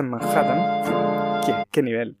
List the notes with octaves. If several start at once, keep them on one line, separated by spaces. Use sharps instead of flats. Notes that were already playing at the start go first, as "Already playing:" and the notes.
D3 F3 G#3 F5
D3 F3 G#3 F5